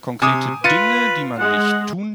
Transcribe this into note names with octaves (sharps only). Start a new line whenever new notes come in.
C3 G#5 D6 D#6
F4 B4 A6 C#7 D#7
G#3 F#5